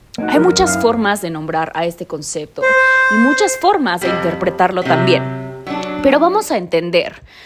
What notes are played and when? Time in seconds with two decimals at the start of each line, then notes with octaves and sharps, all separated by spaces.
0.18 A#3 D#4 F#4
0.35 D3 F3 F#3 A#4
0.51 F#2
0.66 E4 F5
2.62 C5
4.01 F2 C3 G3
4.82 C3 F#3
5.66 F#3 D4